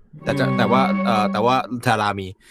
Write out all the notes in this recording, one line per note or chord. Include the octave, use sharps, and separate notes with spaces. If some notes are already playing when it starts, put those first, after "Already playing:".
G3 C#5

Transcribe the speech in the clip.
แต่จะอืมแต่ว่าเอ่อแต่ว่าดารามี